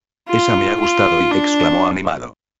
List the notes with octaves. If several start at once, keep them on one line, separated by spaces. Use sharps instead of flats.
F4
F4
D4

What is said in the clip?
Esa me ha gustado y exclamó animado.